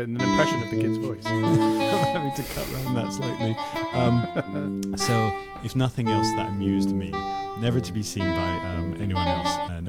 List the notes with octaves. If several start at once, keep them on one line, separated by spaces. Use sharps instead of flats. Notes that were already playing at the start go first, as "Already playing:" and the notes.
G2 E4
A2
A2 E4
D4
D4
C#4
G2 D4
D4
E4
C#4
D4
E4
F2 F4
G2
G4
A2 A4
G2
G4
F2
E2 E4
E2
D4
F2 C#4
D4